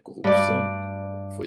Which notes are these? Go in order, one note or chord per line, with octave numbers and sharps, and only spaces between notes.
G2 D5